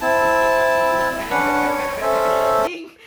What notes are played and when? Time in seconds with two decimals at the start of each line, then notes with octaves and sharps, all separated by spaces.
0.01 C4 E4 A5
1.31 C#4 D4 B4 F#5
1.69 C#5
2.02 C#4 A4 C5 E5